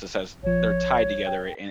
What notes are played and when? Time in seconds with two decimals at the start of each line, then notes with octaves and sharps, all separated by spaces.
0.43 A#1 F3 C#5
1.27 G5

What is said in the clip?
this has they're tied together in,